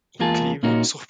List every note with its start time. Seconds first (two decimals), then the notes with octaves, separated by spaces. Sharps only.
0.19 E2 G#3 A#3 F4 G#4 A5
0.63 A#2 A#3 C#4 D#4 F#4